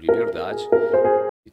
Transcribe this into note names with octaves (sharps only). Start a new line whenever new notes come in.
A#4
G#4
A#4
G#4 C5
G#4